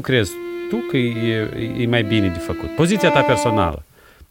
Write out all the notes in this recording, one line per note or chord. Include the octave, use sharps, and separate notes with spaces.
F4
E4
C4
E4
E4
D4